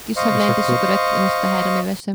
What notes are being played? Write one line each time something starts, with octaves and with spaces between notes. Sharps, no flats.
C5 D#5 F5 C#6